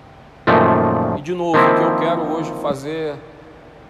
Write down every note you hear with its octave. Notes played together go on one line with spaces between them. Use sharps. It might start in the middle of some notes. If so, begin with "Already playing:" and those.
F#2 A#2 D#3 F3 A3
D#3 F3 A#3 C4 E4